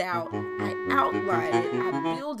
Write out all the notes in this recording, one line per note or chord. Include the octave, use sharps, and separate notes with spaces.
A#2
E4
G#2 F#4
G#2
F#2
G#2
A#2
A#2
G#4
B2
F#4
C#3 E4
E3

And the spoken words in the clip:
out, I outline it, I build